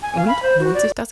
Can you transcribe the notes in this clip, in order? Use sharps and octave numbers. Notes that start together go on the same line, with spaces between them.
G#5
F5
B5
C5
F#4
D5